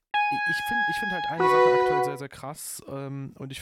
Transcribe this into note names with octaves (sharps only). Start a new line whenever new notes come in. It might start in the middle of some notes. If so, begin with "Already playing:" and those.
G#5
F#4 B4